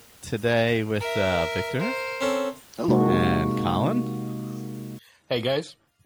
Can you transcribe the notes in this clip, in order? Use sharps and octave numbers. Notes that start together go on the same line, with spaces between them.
A#4 E5
A#4 C5
C4 C#4 A4
C3 G#3 A#3 D#4 F#4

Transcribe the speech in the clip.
today with uh, Victor Hello. and Colin Hey guys.